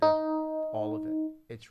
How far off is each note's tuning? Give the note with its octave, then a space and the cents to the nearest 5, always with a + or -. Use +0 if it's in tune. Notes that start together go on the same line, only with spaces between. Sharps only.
D#4 +10